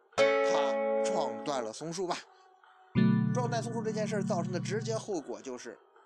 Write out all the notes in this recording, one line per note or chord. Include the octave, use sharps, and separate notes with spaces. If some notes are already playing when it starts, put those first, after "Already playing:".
A3 C#4
B2 D3 F#3 A3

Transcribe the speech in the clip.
他撞断了松树吧？撞断松树这件事造成的直接后果就是，